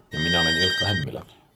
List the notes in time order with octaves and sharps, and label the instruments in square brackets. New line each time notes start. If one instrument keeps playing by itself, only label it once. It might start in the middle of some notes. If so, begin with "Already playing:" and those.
[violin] G6 A#6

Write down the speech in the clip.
Ja minä olen Ilkka Hemmilä.